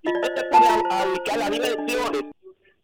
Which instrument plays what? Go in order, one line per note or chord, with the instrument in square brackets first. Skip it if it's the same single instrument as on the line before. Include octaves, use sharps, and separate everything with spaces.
[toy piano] F4 D#5
D5
C5 D#5
C5 D#5
F4 A5
F4 A#5
C5
C5
C5
D4
D4
D5
A4 D#5
D4
A4
D4